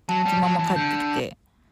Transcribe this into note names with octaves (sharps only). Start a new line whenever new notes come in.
F#3 A5
G3
F#3
E3
D3 G6